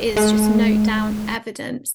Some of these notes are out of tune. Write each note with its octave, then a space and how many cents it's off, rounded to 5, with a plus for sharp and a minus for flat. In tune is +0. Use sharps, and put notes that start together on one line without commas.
G#3 +40